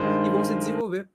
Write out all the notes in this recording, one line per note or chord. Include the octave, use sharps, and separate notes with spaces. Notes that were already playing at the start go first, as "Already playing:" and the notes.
Already playing: G2 D#3 G#3 C5
A#4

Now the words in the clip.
e vão se desenvolver.